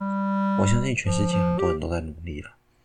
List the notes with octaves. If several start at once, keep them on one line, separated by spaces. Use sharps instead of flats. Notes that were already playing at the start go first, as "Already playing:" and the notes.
Already playing: G3
F3
F3
G4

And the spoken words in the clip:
我相信全世界很多人都在努力了，